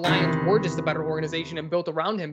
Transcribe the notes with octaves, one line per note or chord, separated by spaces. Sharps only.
E2 C3 D#3 E3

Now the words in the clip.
Lions were just a better organization and built around him